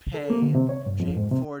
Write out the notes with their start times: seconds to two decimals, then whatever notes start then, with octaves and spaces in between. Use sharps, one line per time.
0.14 A4
0.30 A#3
0.42 D3
0.55 C3
0.69 C#5
0.86 G2
1.00 F2
1.17 G#2
1.31 C3